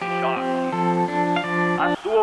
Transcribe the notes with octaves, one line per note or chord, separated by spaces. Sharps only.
F3 G4
C4
F3 A4
D4
F5
F3 D5
D4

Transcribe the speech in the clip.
de choque. A sua